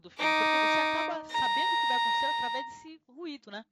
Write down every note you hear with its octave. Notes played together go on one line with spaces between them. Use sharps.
D#4 D6
A#5